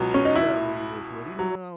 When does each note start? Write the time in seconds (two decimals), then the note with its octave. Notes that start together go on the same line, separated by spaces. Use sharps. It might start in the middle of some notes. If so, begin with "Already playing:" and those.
Already playing: C#2 B2 F#3
0.14 C#4
0.25 D#4
0.36 E4
1.39 F#3